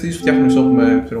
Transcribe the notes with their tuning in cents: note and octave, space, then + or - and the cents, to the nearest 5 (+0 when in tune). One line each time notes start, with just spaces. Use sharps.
C4 +0 A4 +0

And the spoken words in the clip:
τι, σου φτιάχνουν e-shop με ξέρω